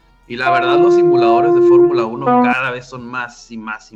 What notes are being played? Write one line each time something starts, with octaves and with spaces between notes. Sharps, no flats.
F4
B3